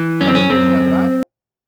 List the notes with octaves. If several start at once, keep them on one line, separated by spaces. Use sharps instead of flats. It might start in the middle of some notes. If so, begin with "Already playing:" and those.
Already playing: E3
F#2 C#4
C4
C#4
F#2 C4
F#2